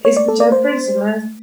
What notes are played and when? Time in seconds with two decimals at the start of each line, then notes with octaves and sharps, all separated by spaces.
0.05 C#5
0.17 D5
0.28 A4
0.40 D5
0.52 C5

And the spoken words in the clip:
escuchar personas